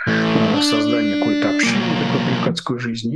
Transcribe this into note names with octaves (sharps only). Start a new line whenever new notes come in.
E3 A3
D4
B1 A#3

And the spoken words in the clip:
Э, создание какой-то общины такой приходской жизни.